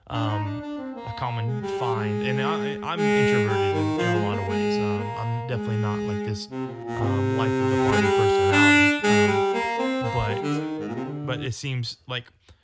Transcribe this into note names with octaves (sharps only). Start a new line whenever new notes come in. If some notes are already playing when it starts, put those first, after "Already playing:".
D4
D#4
D4
D4
C4
A#3
G#3
G3
G3
G#3
G#3
G3
D#3
F3
G#3
A#3
G#3
A#3
G#3
C3
A#2
A#2
C3
G#3
G3
D4
G#3
G3
A#3
C4
A#3
G3
D3
D#3
G#2
A#2
C3
D3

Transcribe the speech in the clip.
um, a common find. And I, I'm introverted in, in a lot of ways. Um, I'm definitely not like this um, life of the party personality. Um, but but it seems like